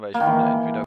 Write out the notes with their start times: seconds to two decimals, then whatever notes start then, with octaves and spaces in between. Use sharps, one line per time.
0.14 A#3
0.20 D#3
0.26 E3